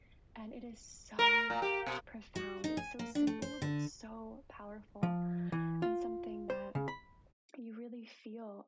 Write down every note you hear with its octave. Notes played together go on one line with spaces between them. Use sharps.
A#4
A#2
G4
B2
F#4
D#4
G#5
A#3
D4
A3
C5
D3
F3
E3
F4
C5
C#3
B5